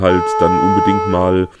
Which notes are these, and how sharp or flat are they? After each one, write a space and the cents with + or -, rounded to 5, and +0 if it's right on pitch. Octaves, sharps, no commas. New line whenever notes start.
A4 -25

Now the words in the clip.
halt dann unbedingt mal